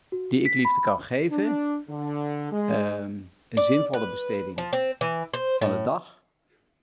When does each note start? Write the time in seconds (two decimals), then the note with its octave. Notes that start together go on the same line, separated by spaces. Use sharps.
0.12 F#4
0.45 B6
0.65 B5
1.31 D4
1.89 D3
2.52 G#3
3.57 D5
3.93 B4
4.58 F3
4.73 C4
5.01 E3
5.34 C5
5.61 A2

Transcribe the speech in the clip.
die ik liefde kan geven. Um, een zinvolle besteding van de dag